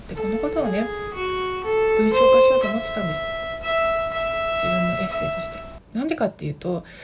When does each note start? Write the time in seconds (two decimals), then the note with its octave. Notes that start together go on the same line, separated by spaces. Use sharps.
0.15 A4
0.65 G#4
1.14 F#4
1.64 A4
2.14 C5
2.63 E5
3.63 E5
4.13 E5
5.12 E5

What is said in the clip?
でこのことをね文章化しようと思ってたんです。自分のエッセイとして。なんでかっていうと